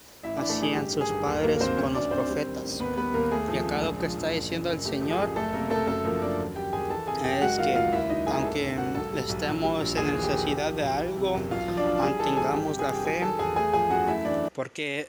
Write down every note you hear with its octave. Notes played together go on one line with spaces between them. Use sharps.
A1 E4 E5
E3 D4 D5
A3 A4
A1 G#4
G1 G4
D#3
G#4
G1
D#2
F#3 A#3 A#4
D#2 C4 C5
D2 C#4 C#5
F#3 D4 D5
D2 C4 C5
G3
D#3
A1
D#2 B3 B4
G3 B3 B4
D#2 A#3 A#4
A3 G#4
F3
C#2
A#1
F3
A#1
F#1
C#3
F#1
A3 G4
F3
G#4
A1
F#1 A3 A4
C3 A#3 A#4
F#1 A3 A4
F#2 A3 A4
F3 A#3 A#4
F#2 D4 D5
D#2
G3 G4 G5
D#2 G#4 G#5
E3 A4 A5
C3 G#4 G#5
F#1 G4 G5
G#3 F#4 F#5
D#3 F4 F5
C#2 F4 F5
D#2 E4 E5
F#3 D#4 D#5
D#2 G#4 G#5
G#1 A4 A5
D3
G#1 F#4 F#5
B1 A4 A5
G3
B1
A#1
G3
A#1
D#2 G#4 G#5
E3
G4 G5
D#2
B1
F3
B1
E3
C3
F#1
B1 F4 F5
F3
D4 D5
B1
G3 G#4 G#5
E3 A4 A5
A1 G#4 G#5
G1 G4 G5
C3 G4 G5
G#4 G#5
G1 G4 G5
F#3 G#4 G#5
D#3 A4 A5
E2 G#4 G#5
A3 G#4 G#5
F3 G#4 G#5
F#2 F#4 F#5
A3 E4 E5
E3 D4 D5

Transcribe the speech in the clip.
hacían sus padres con los profetas. Y acá lo que está diciendo el Señor es que aunque estemos en necesidad de algo, mantengamos la fe porque